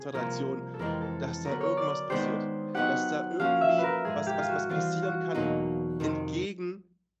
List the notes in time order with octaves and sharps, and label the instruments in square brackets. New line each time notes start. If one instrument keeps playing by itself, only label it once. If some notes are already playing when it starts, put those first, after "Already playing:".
Already playing: [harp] G#4
[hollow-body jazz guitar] C2 C3 F3 A#3 [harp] A#4
[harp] A4
[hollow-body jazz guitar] F2 C3 E3 G#3 C4 [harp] A#4
[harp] A4
A4
[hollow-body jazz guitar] D3 F#3 B3 [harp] A#4
[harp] C#5
D5
[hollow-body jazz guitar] D#3 G#3 B3 D4 G4 [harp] C5
[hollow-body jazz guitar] F#3 B3 D#4 G4 [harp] F#5
[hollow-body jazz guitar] F3 A#3 C#4 F#4 [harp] F5
[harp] E5
B4
A#4
[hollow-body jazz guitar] G#2 F3 G#3 [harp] G#4
[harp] G4
F4
F#4
[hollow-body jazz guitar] E3 G3 C4 [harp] F4
[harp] F#4
[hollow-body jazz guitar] E2 B2 F#3 A#3 D#4
F2 C3 D#3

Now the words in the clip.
zwei Aktionen, dass da irgendwas passiert. Dass da irgendwie was, was, was passieren kann entgegen